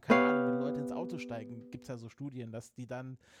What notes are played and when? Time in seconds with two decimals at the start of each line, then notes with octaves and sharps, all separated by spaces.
0.10 B3 G4 C#5 F5